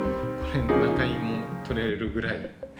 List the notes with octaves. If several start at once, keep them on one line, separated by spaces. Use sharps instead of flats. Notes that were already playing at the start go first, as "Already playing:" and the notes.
Already playing: D#3 G3 C4
C#3 F3 A#3 D#4 G#4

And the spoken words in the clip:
これ何回も撮れるぐらい